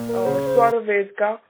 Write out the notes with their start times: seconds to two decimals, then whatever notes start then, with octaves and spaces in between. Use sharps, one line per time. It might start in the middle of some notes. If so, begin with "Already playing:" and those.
Already playing: A#2
0.09 A#4
0.25 C#3 C5
0.36 C#5
0.47 C5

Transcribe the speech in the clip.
स्वर वेद का,